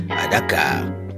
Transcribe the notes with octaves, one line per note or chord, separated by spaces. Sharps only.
F#2 E4 G#4 F5 A#5 B5